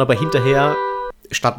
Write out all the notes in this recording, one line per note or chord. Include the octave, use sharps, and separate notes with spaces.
G4 B4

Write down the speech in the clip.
aber hinterher, statt